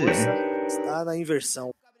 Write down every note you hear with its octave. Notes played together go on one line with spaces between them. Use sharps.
D4 D#4 G4 A#4 B4 C#5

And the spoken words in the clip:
A força está na inversão.